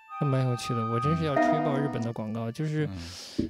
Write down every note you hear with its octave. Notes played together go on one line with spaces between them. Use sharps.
G5 D#6
B3 D#4 E5 F5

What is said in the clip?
那蛮有趣的。我真是嗯要吹爆日本的广告，就是